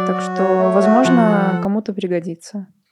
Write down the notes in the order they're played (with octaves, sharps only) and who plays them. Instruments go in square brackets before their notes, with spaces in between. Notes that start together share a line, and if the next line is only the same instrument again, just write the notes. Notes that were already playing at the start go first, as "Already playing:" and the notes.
Already playing: [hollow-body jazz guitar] F#3 [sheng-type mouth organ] D5
[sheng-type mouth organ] F#4
C#5
A3
F#4
[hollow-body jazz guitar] F3 [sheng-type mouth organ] F#5
[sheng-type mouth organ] A4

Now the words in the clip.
Так что, возможно, кому-то пригодится.